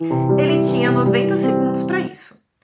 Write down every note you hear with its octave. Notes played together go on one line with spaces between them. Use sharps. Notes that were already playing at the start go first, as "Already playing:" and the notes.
Already playing: E3
C3
G3
E4
E3
C3
G3
E3
C4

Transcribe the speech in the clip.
Ele tinha 90 segundos para isso.